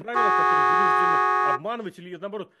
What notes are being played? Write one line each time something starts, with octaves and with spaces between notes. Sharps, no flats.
F#4 G#4